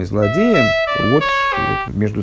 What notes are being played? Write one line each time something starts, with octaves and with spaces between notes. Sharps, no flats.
E5
E5
D5
C#5
G4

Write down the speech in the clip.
и злодеем. Вот, вот между